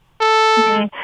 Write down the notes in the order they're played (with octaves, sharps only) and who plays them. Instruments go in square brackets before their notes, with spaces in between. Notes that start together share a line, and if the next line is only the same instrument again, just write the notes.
[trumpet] A4